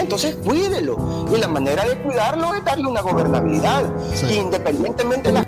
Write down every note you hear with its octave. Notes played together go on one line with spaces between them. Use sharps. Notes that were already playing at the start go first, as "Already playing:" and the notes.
Already playing: E2 C#3 F#3
C2 C3 E3
E2 C#3 F3 G#3 C4
A2 F#3 A3